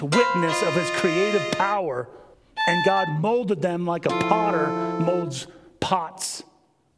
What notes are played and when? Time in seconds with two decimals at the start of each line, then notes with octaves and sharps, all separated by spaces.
0.12 C5 F5 B5
0.48 F4 D#5
2.57 A5
4.09 F3 E4 F4 A4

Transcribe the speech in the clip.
witness of his creative power, and God molded them like a potter molds pots.